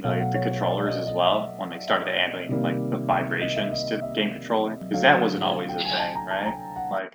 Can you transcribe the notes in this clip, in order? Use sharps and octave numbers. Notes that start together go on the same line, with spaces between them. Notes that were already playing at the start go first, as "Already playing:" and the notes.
B2 F#3 A3 F5
F#5
C#5
C#5
D5
D#5
D#5
E5
E5
C3 D#3 G3 A#3
E5
D#5
E5
D#5
E5
D3 F#3 A3 F5
G5
G#5
A5
A#5
A5
A#5
F#5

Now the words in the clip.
the, the controllers as well when they started adding like the vibrations to the game controller because that wasn't always a thing, right? Like